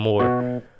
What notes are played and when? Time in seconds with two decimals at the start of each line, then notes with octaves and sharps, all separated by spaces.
0.20 B2 F#4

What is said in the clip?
more.